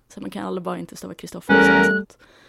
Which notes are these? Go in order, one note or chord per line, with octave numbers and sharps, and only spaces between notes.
E2 G3 A3 C#4 A#4 F#6